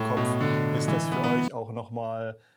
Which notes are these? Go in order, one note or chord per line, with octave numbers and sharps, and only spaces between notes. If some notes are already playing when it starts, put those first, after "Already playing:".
Already playing: A2
B2
D3
E3
B3
B3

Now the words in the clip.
Kopf. Ist das für euch auch nochmal